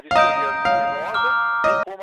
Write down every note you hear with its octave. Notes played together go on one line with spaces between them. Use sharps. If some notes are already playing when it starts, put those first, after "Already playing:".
F5
D#5 A#5 D#6 G6 D7
F5
A#5 D6 F6
D#5